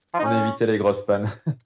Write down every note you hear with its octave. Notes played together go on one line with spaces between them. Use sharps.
F3
D#4
C#4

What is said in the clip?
on évitait les grosses pannes.